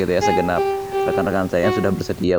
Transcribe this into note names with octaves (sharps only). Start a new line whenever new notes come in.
G#4
G4
G4
F#4